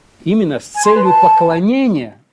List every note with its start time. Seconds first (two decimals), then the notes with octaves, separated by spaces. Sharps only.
0.75 G#5
0.85 C6
0.95 B4
1.05 A5